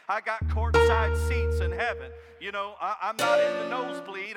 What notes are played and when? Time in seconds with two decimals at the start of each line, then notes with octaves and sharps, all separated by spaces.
0.41 D#2
0.74 A#4 A#5
3.19 F3 C#4 D4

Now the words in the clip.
I got courtside seats in heaven. You know, I, am not in the nosebleed.